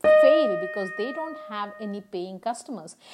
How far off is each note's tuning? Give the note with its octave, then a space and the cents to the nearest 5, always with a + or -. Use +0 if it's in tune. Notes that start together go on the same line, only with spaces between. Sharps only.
D#5 -20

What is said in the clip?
fail because they don't have any paying customers.